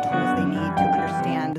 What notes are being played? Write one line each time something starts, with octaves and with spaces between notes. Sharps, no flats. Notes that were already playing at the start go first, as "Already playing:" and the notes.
Already playing: D5 F#5
D3 F#3 B3 F#4
F#2
E3 G3
F#2 G5
E3 G3
C3